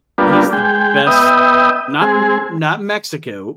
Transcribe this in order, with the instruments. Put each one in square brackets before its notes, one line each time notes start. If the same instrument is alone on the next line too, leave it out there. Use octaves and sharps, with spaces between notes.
[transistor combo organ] G3 A#3 B3 D4 F4
G#3 G5
B3 D#5 E5 G5 D#6
G#3 C4 G#4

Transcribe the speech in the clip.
he's the best? Not not Mexico.